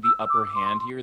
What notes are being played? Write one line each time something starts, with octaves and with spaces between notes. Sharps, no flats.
E6
D6
C6